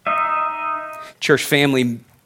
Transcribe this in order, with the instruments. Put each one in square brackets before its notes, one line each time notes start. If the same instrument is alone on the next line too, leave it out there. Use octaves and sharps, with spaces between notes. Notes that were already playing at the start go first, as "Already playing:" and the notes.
[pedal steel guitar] D#4 D#5 E5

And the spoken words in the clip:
Church family,